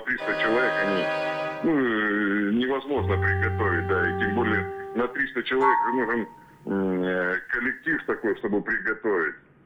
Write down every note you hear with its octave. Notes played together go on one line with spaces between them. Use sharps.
D#3 C4 G4 B4 C#5 D#5
F#2 G4
A5 A#5 C#6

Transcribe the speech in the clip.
300 человек, они, ну, э, невозможно приготовить, да, и тем более на 300 человек нужен коллектив такой, чтобы приготовить.